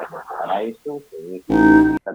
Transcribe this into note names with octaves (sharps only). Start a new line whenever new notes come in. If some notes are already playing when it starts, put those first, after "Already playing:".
A1 D#4